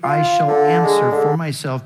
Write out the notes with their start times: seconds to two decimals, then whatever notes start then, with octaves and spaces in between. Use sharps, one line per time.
0.03 F4
0.48 D3
0.84 G#3
1.12 D3